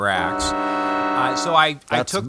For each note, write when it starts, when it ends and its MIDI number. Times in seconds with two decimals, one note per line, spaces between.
0.15 1.54 43
0.15 1.54 63
0.15 1.54 66
0.15 1.54 73
0.15 1.54 76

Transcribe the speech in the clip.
racks. Uh, so I, I took